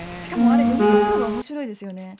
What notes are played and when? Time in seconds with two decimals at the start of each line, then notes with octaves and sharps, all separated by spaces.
0.35 A#3
0.79 G#3